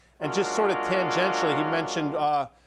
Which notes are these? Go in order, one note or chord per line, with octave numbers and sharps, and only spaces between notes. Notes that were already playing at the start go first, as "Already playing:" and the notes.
F#3 G#3 A#3 C#4 D4 F4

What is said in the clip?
And just sort of tangentially, he mentioned uh,